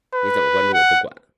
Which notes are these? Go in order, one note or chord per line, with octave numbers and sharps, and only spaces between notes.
B4
F#5